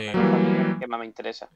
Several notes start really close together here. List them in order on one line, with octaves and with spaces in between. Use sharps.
F#3 A#3 G3 E3